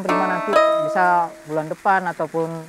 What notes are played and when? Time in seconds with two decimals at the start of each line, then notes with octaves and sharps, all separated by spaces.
0.09 A3 D4 D#4
0.53 E4 D#5